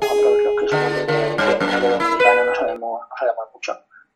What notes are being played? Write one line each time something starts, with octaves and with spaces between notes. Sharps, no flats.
G#4
D3
D3
G2
F#2
E4
B4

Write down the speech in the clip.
Nosotros los que somos de, que venimos de Dominicana no sabemos, no sabemos mucho.